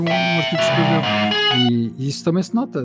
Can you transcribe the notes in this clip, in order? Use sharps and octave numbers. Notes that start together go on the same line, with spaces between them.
E5 G5
F#4 E5
C2
G#2
G#4
F#5